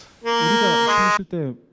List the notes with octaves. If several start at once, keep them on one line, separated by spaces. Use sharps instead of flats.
A#3
G#3